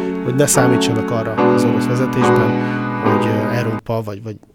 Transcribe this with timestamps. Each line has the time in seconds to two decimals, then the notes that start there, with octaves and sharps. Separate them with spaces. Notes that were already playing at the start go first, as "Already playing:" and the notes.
Already playing: F#3 A3 C#4 F#4
0.54 F#3 A3 C#4 F#4
1.37 B2 G#3 B3 D4 F#4
2.21 B2 G#3 B3 D4 F#4
3.04 B2 G#3 B3 D#4 G4